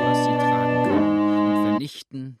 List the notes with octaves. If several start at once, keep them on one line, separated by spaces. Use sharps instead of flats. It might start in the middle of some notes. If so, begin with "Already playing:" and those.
Already playing: B2 D4
D4
G2
G#2 G#3